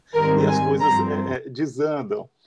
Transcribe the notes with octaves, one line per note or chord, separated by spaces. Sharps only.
G#2 D#3 G3 C4 A#4
G#5
G2 F3 C4 A#5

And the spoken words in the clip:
E as coisas é, é, desandam.